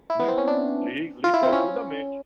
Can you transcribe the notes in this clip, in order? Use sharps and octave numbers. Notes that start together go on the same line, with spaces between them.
E4
B3
C4
C#4
D4
F4
E4
C4
C#4